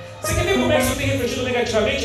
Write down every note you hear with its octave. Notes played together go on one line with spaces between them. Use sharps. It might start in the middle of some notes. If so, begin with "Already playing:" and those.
D#5
B3
C5 F#5